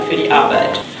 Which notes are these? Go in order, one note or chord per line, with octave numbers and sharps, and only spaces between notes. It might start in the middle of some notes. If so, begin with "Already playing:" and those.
Already playing: G#4
G#2
A#3
G2 C5